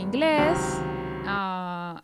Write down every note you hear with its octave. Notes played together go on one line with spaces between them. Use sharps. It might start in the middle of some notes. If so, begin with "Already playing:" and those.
Already playing: G2 D#3 G#3 B3
C#2 C3 D#3 F#3